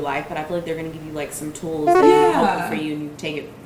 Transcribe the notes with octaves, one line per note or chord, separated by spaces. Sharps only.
F4
F#4
A4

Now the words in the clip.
life, but I feel like they're gonna give you like some tools that Yeah. can help for you and you take it